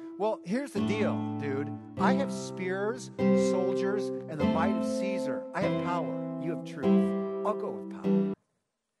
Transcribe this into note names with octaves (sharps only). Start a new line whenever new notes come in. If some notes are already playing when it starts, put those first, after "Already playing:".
Already playing: E4
A2 A3 D4
C3 G3 E4
C3 G3 C4 G4 C5
A3 C4 A4 C5
E3 C4 E4 C5
G3 E4 G4 C5
E3 G3 D4